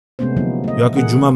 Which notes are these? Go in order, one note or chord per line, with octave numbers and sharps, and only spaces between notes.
C3 G#3 A3 B3 C#4 C5
D3 F3 F#3 A#3 B3 D#4
A3 D#5
C3 E3 A3 G#4 A#4 F#5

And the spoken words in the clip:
Yoki juma